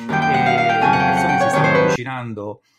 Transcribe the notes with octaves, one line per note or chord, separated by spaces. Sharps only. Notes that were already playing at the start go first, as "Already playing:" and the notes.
Already playing: A#2
F#2 D#3 G3 G5
G5
F#5
F5
F5
G5
F2 C#3 F#3 G#5
F#5
G5
F#5
G5
C#5
F2 C3 D#3 F#3 C#5
C5
B4